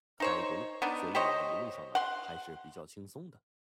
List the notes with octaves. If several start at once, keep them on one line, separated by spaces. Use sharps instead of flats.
D#4 C5 C#5
B3 D4 D#4
G4 C5 C#5 D#5
F#5 C6